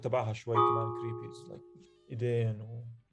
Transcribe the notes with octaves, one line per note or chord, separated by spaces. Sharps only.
F4 G#4 G#5 C#6 D#6